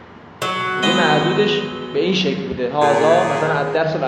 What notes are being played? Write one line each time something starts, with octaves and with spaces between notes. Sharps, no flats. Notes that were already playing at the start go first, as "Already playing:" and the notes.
F#3
G#3 B3 D#5
A#2 G#4